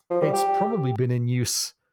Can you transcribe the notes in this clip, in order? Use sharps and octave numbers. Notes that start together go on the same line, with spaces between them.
F3
G3
G4